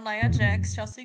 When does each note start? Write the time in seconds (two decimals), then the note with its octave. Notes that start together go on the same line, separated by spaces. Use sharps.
0.22 A#2
0.29 E2
0.35 C3
0.41 A#2
0.47 F#2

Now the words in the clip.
Nia Jax, Chelsea